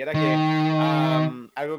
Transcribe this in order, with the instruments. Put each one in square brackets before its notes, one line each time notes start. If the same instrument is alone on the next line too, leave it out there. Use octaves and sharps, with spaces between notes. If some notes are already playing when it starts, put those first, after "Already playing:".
[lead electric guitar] D#3